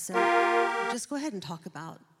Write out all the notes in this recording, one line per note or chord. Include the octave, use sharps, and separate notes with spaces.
A#3 F4 G4 A#4